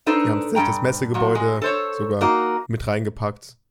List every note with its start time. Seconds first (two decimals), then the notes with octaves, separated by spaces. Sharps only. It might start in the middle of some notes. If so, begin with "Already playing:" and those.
0.06 D4 D#4 A4 B4 C5
0.55 G2 G5 A#5
1.14 A#2 F#3
1.35 G#3
1.62 A4 C5 C#5
2.21 A#3 D#4 F#4 A#4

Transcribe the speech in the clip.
die haben tatsächlich das Messegebäude sogar mit reingepackt.